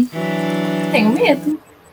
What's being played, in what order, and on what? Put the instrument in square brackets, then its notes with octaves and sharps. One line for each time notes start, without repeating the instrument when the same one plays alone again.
[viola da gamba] E3 F#3 D4